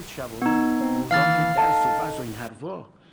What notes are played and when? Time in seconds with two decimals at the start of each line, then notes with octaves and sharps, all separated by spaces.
0.42 B3 D#4
0.80 C4
1.11 D#2 E3 F5 F6 A6
1.57 D#4 A4